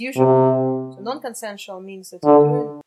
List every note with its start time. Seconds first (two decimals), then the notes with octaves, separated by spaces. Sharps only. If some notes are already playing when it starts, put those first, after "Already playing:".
0.17 C3
2.24 D3